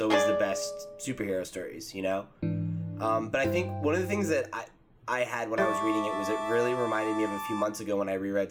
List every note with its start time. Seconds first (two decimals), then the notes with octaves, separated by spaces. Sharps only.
0.10 G#3 D4 G#4 D5
2.42 G#2 E3 D4
3.44 G2 E4 C5 G5
5.58 G3 E5 A5 C#6 D6 A6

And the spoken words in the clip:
always the best superhero stories, you know? Um, but I think one of the things that I, I had when I was reading it was it really reminded me of a few months ago when I reread